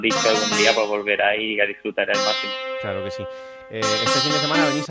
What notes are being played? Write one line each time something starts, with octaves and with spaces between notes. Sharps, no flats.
C4
A#3
A#3
G#3
C4
C4
C4
C4
D4